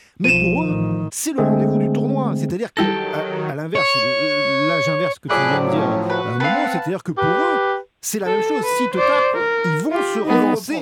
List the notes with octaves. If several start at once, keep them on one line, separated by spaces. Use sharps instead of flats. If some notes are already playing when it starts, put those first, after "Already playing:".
B1 F3 D#7 E7
A1 D#3
D3 G#3 A3 C4 G#4
D#3 F#3 G3 E4 G4 A4 A#6
C#5
A2 F3 F#3 A3 G#4 D5 B5 F#6
C#4
F#4 B4
C4 B4 F5 F#5 A5
G4 B4
A4
B4
C5 D5
A#4
F4 G4
B3 D#4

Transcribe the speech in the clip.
Mais pour eux, c'est le rendez-vous du tournoi. C'est-à-dire que, à, l'inverse, là j'inverse ce que tu viens de dire à un moment, c'est-à-dire que pour eux, c'est la même chose. S'ils te tapent, ils vont se relancer.